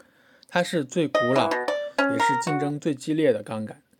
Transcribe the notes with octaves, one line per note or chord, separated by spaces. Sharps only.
D#5
E3
B2
D5
C#4
A#4
F#4